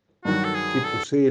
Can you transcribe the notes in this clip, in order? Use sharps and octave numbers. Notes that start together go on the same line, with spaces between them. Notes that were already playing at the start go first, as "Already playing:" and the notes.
G2 D#3 F#3 F#4
A4
G#4
A4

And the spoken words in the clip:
que posee